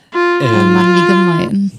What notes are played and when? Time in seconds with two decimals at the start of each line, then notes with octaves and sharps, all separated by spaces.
0.14 F4
0.46 F4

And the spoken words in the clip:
Ähm, oh Mann, wie gemein.